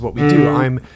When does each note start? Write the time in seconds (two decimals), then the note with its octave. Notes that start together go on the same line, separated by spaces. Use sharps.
0.18 D3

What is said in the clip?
what we do. I'm